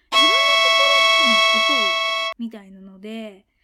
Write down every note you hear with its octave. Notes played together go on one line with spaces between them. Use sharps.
E5 C#6